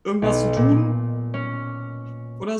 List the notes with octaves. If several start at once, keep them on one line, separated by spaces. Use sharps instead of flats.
B1
A#2
C#4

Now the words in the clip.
irgendwas zu tun oder